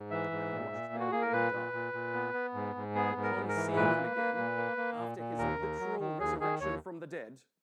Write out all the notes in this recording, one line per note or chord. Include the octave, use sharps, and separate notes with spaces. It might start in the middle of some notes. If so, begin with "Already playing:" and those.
Already playing: G#2
E3 E5
G#2
A#2
A#2
A#3
F#4
A#3 G#4
A#4
A#2 B4
A#2
A#2
A#2
B3
B3
G#2
G#2
B3 G#4
G#2
A#4
G#2
A#4
E3
A#2 B4
A#3
A#3
A#2
A#3
A#3
A#2
A#2
D#2 A#4
D#2
F#3
D#3
D#2 G#4
D#3 G#4
D#2 C#5